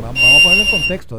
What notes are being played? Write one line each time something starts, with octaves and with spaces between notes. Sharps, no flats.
F7